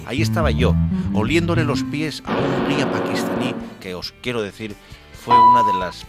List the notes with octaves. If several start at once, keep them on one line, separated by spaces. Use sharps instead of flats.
A2
D2
E2
F#3
G2
G1
B2
C4
G#2 B2 F3 F#3 A#3 C#4
B5